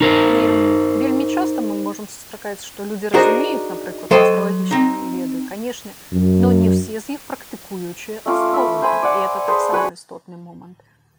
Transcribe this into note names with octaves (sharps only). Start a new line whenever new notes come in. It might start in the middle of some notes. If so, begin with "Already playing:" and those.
D#4 A#4 C5
D4 D#4 F#4 G#4 A#4 C5
F#3 A4 C5 D#5 G5 B5
C4 D#4
F#2
A3 C#4 F4 D6
E5 B5
C5 G#5 B5
D5 F#5
G#4 B4 C5 A5
F#4 B4 C#5 G#5